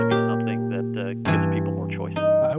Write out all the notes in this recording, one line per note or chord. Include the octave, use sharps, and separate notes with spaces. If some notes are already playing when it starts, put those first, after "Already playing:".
Already playing: A#2 A#4 C#5
G4
G2 E3
D#4